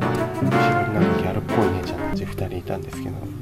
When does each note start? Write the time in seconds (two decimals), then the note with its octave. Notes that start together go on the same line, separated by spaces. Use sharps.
0.01 A#2 F#3 A3 D4 E4 F#4
0.18 E4
0.34 E4
0.45 E4
0.51 A#2 F#3 A3 D4 F4 F#4
1.00 D3 F#3 A3 C4
1.49 D3 F#3 A3 C4 E4
1.61 F#4
1.86 D#4
1.98 C#3 D#4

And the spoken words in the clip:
後ろになんかギャルっぽい姉ちゃんたち2人いたんですけど